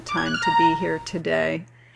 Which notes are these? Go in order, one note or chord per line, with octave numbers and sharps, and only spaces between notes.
D6
G#6
F#6
F6
A#5